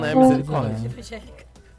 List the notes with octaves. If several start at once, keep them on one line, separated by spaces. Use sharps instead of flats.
C4